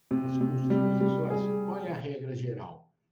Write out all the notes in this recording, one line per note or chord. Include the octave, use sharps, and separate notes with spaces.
C3
C3
G3
G3
G#4